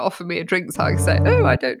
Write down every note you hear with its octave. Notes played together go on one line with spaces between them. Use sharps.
F#2 D3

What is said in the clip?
offer me a drink so I can say, "Oh, I don't